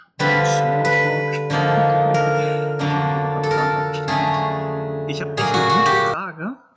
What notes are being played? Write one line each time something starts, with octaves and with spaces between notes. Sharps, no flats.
D3 G3 C4 F4 B4
B4
D3 F3 A#3 D#4
A#4
F2 D3 F#3 A#3 D4
A4
A#4
A4
F2 D3 F#3 A3 C#4 G#4
A#2 F#3 A#3 G#4
F#4
F#4
G4